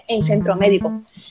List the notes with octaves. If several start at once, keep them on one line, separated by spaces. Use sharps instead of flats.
D#3
F3
F#3
A3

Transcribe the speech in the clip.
En centro médico.